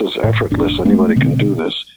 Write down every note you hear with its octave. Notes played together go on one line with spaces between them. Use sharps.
A2
F1 D4
G#3 A3 B3
B2 D3 C4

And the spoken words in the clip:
is effortless, anybody can do this.